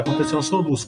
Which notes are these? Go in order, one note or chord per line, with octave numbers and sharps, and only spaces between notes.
D#4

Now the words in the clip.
acontecer um soluço.